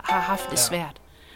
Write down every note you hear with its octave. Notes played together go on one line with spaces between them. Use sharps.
B2 F#5 A5
F#3 C4